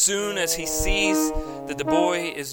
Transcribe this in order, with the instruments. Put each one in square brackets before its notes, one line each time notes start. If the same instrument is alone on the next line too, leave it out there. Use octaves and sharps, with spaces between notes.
[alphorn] E3
D#3
[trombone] D#4
[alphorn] C#3
[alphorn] D#3 [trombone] D#4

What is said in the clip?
soon as he sees that the boy is